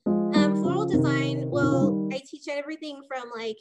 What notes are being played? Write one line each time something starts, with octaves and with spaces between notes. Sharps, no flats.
F3 G#3
D#3 G3
C#3 F3
C3 D#3
A#2 C#3
C3 D#3
C#3 F3
D#3 G3